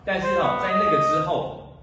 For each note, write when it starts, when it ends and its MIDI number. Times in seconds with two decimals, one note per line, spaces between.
0.24 0.38 72
0.43 0.66 59
0.70 1.24 75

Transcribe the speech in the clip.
但是哦，在那个之后，